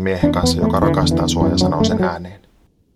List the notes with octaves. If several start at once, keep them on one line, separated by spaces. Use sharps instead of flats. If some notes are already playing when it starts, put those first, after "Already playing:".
E2 D4
E2 B3
E2 A3
D3 E3
E2
E3
E2
F#2 E3
D3 F#3
F#2 A3
A3
F#3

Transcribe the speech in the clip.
miehen kanssa, joka rakastaa sua ja sanoo sen ääneen.